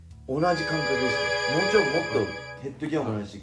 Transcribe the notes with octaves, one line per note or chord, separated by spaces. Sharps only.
G#4 B4 D5 G#6 D7